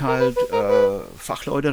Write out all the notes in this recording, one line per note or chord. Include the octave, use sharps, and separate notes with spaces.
A#4
B4
B4
A#4
B4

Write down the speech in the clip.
halt, äh, Fachleute